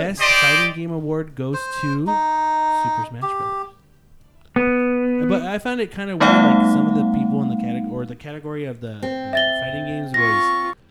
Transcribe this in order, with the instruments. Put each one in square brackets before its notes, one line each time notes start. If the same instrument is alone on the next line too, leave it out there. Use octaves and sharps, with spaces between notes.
[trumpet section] G4 C5 D5 D#5
[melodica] C5
D#4
G4
[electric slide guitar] B3
[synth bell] G3 A3 B3 D#4 F5 F#5
[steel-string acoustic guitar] C4
[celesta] E5 A6 G7
[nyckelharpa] F4 C#6 [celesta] A#6